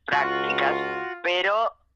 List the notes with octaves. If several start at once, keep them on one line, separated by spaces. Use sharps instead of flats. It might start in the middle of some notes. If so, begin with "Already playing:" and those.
C#2 F4 F#4